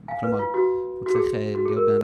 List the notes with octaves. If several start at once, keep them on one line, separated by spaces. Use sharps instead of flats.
F5 G#5
B4
F4
F#4
F#4
G#4
F#4
G#4
A#4